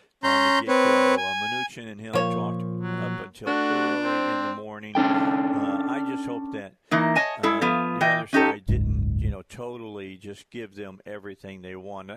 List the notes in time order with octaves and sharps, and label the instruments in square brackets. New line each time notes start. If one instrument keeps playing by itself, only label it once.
[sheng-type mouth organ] C#4 A#5 C6 G6
C4 B4 C#5
G#5
[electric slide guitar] A#2 F3 [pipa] A#3 C#5
[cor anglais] F#3
[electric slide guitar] A3 A4 [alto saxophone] D4 [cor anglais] F#4
[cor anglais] C4 [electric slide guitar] C5
[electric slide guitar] C#4 D4 A4 G5
[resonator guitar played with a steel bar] E3 A#3 D#4
C#5 D#5 G#5 A5
G#3 E4 A4
F3 B3 F4
E3 D#5 G5
C#4 D#4 G4 A4
[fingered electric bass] F#1 C#2 G#2